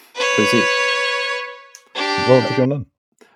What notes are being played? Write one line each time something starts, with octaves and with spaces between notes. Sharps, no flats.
B4 C#5
D4 G4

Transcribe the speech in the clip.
Precis. Vad tycker du om den?